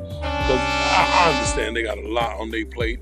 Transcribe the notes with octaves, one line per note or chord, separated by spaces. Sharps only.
C#4 D4